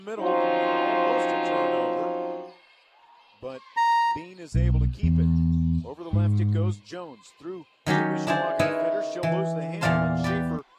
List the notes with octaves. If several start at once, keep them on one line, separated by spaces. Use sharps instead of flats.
F3 F#3 C4 C#4 D#4 F4
A#5
B1
E2
G#2
D#3 F#3 C#4 G4
D4 E4 G#4 C5 A5
D#4 E4 A#4 B4 C#5 D#5
E3
E2 A#2 D5 F5 A5 C6
G4 B4 D5